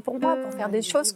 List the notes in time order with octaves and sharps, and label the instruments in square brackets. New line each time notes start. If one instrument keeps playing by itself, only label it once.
[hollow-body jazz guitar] C4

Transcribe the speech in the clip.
pour moi, pour faire Ouais, des oui, choses oui.